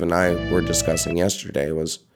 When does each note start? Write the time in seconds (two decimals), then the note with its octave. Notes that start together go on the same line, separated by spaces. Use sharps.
0.19 B1 A2 E3 D5
0.82 E5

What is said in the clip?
and I were discussing yesterday was